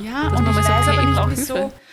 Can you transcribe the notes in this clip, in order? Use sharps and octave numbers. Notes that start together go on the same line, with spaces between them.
F2 C#3 G#4